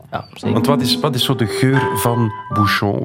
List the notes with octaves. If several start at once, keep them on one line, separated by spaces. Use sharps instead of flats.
G#3 A#3 B3
G4
A5 B5 G6
G3 D6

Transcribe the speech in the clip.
Ja, zeker. Want wat is, wat is zo de geur van Bouchon?